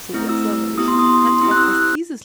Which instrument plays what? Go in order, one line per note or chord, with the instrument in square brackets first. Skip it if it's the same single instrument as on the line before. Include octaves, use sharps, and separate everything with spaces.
[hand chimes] A3 C4 E4
E6
B3 E4 G4 D#6
C6
D#6
C6
C6
C4 E4 G4 D#6
F#6
E6
F#6